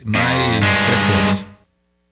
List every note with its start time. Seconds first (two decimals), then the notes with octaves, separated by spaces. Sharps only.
0.15 F2
0.62 G2 G#3